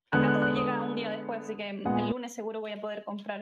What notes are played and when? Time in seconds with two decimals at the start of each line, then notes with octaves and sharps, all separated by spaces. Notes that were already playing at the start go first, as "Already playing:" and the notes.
0.13 D3 G#3 B3 F#6
0.28 F#6
0.42 F#6
0.56 D#6
1.85 A#2 G#3 B3 F#5
1.95 G#5